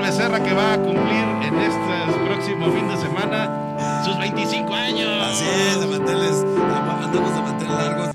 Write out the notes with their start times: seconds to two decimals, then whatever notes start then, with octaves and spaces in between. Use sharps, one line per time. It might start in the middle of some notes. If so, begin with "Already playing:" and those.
Already playing: D3 G3 B3 D4
0.39 D3 G3 B3 D4
0.95 A2 E3 A3 C4 E4
1.52 A2 E3 A3 C4 E4
2.08 C3 F3 C4 E4
2.63 C3 F3 C4 E4
3.20 D3 A3 D4
3.75 D3 A3 D4
4.32 E3 A3 D4
4.88 E3 A3 D4
5.44 D3 G3 C4
6.00 D3 G3 C4
6.56 D3 F3 A3 C4
7.12 D3 F3 A3 C4
7.69 D3 A3 D4